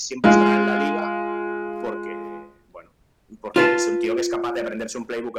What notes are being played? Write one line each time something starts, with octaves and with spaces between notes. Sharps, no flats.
G#3 F4
F4 B4 A5